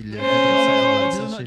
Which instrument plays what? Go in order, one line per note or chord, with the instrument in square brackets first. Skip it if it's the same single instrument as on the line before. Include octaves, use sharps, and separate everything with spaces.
[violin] C#4 C5